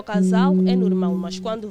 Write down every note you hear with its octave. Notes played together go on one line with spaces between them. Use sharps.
F#3